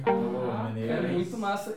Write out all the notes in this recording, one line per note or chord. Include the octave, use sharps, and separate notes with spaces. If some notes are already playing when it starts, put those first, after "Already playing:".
G3 A#3